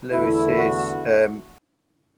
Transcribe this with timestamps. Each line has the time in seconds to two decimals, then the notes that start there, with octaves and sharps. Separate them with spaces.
0.11 E2 D3 A3 E4
0.57 F#4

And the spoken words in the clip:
Lewis is um,